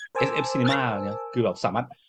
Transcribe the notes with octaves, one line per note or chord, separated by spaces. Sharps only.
A#4 C5 G#5 A5 D6 E6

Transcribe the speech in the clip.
SF Cinema เนี่ยคือแบบสามารถ